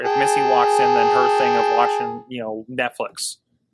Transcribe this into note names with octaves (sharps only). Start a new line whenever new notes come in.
G#4 G5 A5